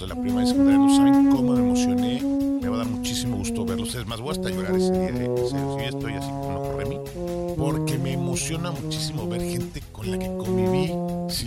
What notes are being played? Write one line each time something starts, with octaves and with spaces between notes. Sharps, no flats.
B3
C#4
B3
C#4
B3
A#3
F#3
F#3
B2
C#3
C#3
F3
D#3
F3
C#3
D#3
F3
F#3
F#3
F3